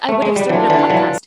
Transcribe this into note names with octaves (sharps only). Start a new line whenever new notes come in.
A3
G#3
G3
E3 F#3 D4 F4 A4
D3 E3
E3 F#3